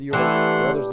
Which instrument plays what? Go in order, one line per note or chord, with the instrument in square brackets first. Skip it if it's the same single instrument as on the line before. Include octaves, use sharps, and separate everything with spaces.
[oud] E3 [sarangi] A3 [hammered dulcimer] D4 G4 B4 [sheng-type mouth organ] F#5 C6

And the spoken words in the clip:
your brothers